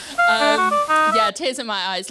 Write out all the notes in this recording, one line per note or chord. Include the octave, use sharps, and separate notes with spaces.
F5
D4
F#4
D5
D#4
E5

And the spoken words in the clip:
Um, yeah, tears in my eyes.